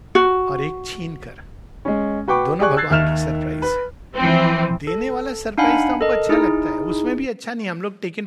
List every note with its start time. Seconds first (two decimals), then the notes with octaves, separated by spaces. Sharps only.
0.15 F#4
1.85 G#3 C#4
2.28 F#4 B4 G5 C#6 D6
2.60 G4 G#4 D5 C#6 F#6
2.77 E6 F#6 G#6 A6 C7
2.90 D#2 D#3 E5 F6 E7 F7
3.62 B4
4.16 E3 F3 C4
4.87 A4
5.58 D4 D#4 F5 F#5 G#5 B5
6.01 A4 A#4 D#5
6.29 D#4 E4 G#4